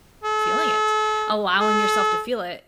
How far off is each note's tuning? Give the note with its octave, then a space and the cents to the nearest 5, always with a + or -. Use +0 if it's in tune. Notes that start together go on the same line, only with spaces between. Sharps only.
A4 -40
A4 -40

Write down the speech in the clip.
feeling it, allowing yourself to feel it.